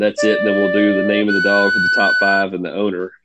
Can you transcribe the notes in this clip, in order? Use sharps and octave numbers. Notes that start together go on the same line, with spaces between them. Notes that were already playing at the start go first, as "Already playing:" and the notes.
D5
F#6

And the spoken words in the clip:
that's it. And then we'll do the name of the dog for the top five and the owner